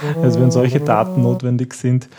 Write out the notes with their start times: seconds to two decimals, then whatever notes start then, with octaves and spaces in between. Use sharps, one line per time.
0.02 D3
0.14 E3
0.61 B2
0.71 C3
0.79 D3
0.89 E3
0.98 F#3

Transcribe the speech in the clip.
also wenn solche Daten notwendig sind.